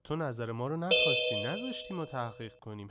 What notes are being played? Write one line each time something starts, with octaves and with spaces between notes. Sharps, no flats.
B4 D#5 E7 G7